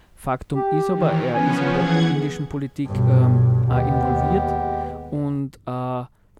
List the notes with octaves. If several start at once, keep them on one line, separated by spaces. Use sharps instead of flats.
G4
D#3 E3
F3 B3 C#4 G#5
E3 G#4 F#5 G#6
B1 G2
D#2 G#3 B3 G4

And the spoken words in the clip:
Faktum ist aber, er ist in der indischen Politik ähm, auch involviert und äh,